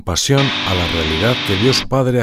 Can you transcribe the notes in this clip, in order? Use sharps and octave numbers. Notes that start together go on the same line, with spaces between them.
G2 B2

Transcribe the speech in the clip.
pasión a la realidad que Dios Padre